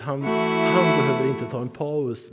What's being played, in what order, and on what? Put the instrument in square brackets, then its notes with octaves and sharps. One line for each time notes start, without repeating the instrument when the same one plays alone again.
[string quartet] E3 A3 E4 F#4